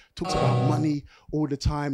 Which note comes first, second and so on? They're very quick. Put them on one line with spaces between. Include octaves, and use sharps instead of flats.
F#3 D#3 G2 B2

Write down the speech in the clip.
talks about money all the time.